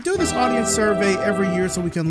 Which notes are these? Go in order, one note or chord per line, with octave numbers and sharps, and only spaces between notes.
E2 G#2 G4 E5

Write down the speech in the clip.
do this audience survey every year so we can